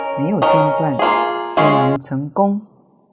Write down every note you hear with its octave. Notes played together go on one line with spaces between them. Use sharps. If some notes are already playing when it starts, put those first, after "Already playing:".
Already playing: C#4 A#4 D#5
C#4 A#4 D#5
A#3 F4 G#4
G#3 C#4 F4 G#4